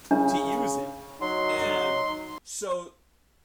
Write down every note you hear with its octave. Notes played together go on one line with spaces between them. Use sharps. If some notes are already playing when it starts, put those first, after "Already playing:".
C#3 D4
F#3 D#4 C6